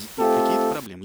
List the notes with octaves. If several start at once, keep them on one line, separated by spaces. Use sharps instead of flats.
A3 C4 F4 G4 A4